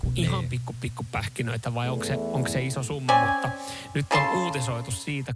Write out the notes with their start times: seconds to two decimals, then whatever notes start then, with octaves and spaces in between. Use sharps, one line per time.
0.03 B2
1.84 E2 E3 A3
3.09 C4 C#4 D5 G#5
4.11 C#3 A4 A5 C6